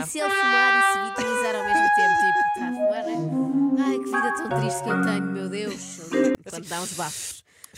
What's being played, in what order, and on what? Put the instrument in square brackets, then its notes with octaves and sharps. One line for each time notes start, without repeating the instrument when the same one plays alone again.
[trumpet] G4
B4
G#5
[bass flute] B3
D#5
F5
E4
D#3
C4
C#4
C4
G4
[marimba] G5 G#5 C#6 D#6 G6 G#6
C#3 F#4 C#5 F5 A#5
F#3 C#4 A#4 D#6 F6 F#6
C4 D4 D#4 G4 A#4 C5